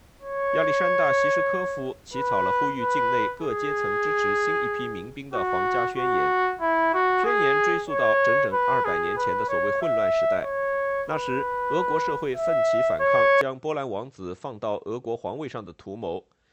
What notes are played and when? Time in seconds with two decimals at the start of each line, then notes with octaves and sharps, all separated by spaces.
0.22 C#5
2.13 B4
2.77 B4
3.42 G#4
5.34 F#4
5.97 F#4
6.61 E4
6.94 F#4
7.25 G#4
7.90 C#5
8.53 B4
8.85 G#4
9.17 B4
9.49 C#5
9.81 E5
10.45 C#5
11.09 B4
12.37 E5
13.01 C#5